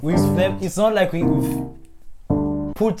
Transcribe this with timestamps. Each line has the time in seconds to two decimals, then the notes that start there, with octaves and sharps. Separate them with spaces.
0.12 G2 D3 G3 D4 G4
1.21 C2 C3 D#3 A#3
2.30 D2 D3 G3 D4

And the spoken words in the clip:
we've never it's not like we, we've put